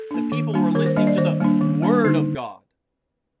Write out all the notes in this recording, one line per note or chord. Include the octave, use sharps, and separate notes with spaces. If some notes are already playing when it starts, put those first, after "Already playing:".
Already playing: A4
A#3 D4
D#3
G3 A#3 D4
D#3 A#4
C5
G3 A#3 D4 D#5
D5
D#3 C5
G3 A#3 D4
D#3
G3 A#3 D4
D3 D#4